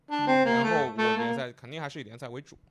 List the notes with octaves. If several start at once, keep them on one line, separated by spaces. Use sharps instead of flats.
D4
C4
A#3
A3
A3
A#3